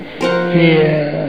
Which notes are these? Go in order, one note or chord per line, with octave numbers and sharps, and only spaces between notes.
F3 A#4 C5 F#5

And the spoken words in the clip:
في